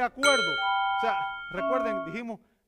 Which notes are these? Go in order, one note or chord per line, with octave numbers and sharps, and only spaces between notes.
A4 C#5 F6 C#7 G7
G5 B5
C#4 E5 C#6